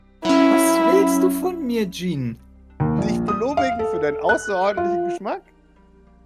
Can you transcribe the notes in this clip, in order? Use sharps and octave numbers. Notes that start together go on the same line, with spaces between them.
F#3 C#4 E4
D#2
A#1
D#6
F5
A4
F#6
F4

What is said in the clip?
was willst du von mir, Jean? Dich belobigen für deinen außerordentlichen Geschmack?